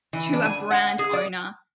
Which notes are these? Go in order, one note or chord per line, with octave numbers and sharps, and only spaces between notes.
E3
D4
G#5
F#5
G#4
D5